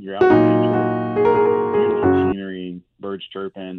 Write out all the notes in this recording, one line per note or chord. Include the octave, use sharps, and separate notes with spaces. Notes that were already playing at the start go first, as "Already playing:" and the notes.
F#4
A#2 F#3 D#4
F#4
G#4
A#4
G#4
A#4
G#4
F#2 C#3 F#3 F#4